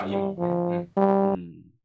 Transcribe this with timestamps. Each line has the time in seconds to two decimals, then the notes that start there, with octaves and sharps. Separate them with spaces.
0.10 G3
0.38 F3
0.97 G3